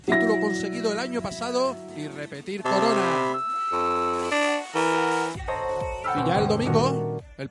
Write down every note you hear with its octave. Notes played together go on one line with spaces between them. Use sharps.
F#3 E4 A#6
C3 A5
B5
E6
F2
D4
E3 A#4
A4 C5 C#5 D#5 A5 A#5
F#5 G5 B5 E6 F6
C#2 B2 C4
D2 G2 D3
A#2 D#3 D4 F#4 A#4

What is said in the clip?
título conseguido el año pasado y repetir corona. Y ya el domingo, el